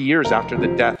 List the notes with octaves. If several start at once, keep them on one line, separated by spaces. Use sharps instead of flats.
F1 A#4
F2 C3 F3